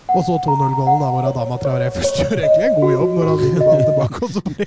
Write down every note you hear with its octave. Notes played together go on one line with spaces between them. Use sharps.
F#5
A#5
F#5
C#5
C#5
C#5
D#5
F#4
F#4
D#5